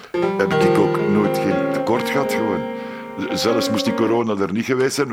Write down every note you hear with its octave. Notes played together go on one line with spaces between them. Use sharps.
F3
G3
D#3
F3
G#3
C4
C#4
C4
A#3
C4
G#3
A#3
C4
C#4
C4
A#3